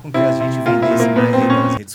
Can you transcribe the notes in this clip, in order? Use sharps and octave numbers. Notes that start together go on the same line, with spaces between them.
C3 E4
C3
A#2 F4
E4
A#2
A#3
A#2 B3
C4
A#2
C#4